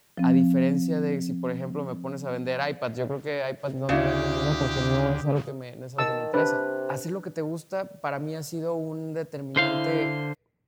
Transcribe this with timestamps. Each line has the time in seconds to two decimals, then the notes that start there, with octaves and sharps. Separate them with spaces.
0.18 F3 C4
3.89 D2 C#3 E4 F#4 G4 D5
5.98 D#3 A5 E6
6.34 C3 D4 B4
9.56 D3 E4 C5 F5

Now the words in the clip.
A diferencia de si, por ejemplo, me pones a vender iPads, yo creo que iPads no te vendo ni una porque no es algo que me, no es algo que me interesa. Hacer lo que te gusta para mí ha sido un determinante